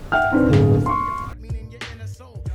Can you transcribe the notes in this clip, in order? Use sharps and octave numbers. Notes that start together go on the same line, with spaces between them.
E5 F#5 G5 F6
D#3 C4 D4 B4
D1 G1 G#4
C6 C#6